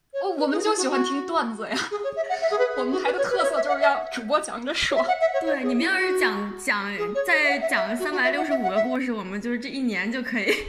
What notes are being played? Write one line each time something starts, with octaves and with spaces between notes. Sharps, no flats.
C#5
B4
G#4
E4
F#4
F#4
G#4
C#5
E5
F#5
E5
G#4
B4
G#4
F#4
B4
C#5
B4
E5
C#5
E5
F#5
E5
C#5
E5
F#5
E5
C#5
C#5
G#4
E4
F#4
G#4
C#5
C#5
E5
F#5
E5
E5
F#4
F#4
E5
F#5
E5
F#5
E5